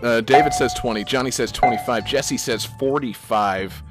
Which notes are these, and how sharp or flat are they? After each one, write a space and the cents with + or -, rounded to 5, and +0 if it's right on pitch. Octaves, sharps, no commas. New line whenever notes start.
F#5 -20
F#5 -15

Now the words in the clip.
Uh, David says 20. Johnny says 25. Jesse says 45.